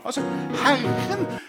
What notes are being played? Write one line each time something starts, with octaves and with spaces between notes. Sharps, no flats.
D#3 F#3 B3 C#4 F4
D#3 F#3 B3
B2 F#3 A#3 D#4 F#4
B2 F#3 A#3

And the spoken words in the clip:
Altså, Herren